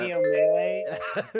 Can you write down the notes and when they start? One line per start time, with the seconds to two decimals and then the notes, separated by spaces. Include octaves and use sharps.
0.14 C5
0.24 A4
0.35 D#5